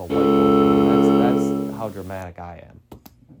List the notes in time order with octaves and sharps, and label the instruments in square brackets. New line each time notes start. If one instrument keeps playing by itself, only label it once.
[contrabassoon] C#2 [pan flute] A4